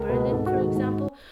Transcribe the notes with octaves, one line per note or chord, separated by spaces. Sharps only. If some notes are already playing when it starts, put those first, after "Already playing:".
Already playing: C#2 A#4
B2 G#3 B4
G#2 A4
F#4
D#3 G#3
F#4
G#2